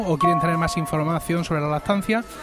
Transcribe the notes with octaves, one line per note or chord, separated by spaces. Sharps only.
F5 C#6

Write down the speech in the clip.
o quieren tener más información sobre la lactancia,